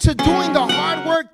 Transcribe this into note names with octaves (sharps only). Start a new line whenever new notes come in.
F2 F3 F#3 C#4
C#3 F#3 C#4 A#4 F#5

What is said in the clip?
to doing the hard work